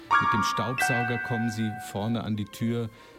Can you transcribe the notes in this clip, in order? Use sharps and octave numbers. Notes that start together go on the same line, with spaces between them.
A#5 C#6 D6 F6 G#6
F#5 G6 B6 E7